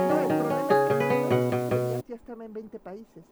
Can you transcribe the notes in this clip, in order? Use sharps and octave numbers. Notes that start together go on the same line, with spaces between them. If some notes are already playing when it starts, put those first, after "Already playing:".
Already playing: F#3 C#4 G#4
D#3
D#3
C#4
C#3 G#4
C#3
B4
B3
B2 F#5
B2
B2